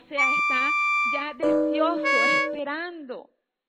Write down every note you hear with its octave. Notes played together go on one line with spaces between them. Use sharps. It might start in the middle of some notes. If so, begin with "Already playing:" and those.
D6
D#4 B4 D5
C#5